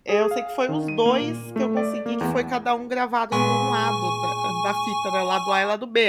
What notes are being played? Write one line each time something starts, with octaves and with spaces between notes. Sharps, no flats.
G#4
F5
D#3
D#7
A#3
A#2
A3
D5
A#3
E2
A#2 G#3 B3 G#5 C#6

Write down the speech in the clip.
Eu sei que foi os dois que eu consegui, que foi cada um gravado de um lado da, da fita, né? O lado A e o lado B.